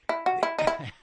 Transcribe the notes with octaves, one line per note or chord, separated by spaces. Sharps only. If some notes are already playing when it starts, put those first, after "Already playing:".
E4
F#4
E4
D#4
E4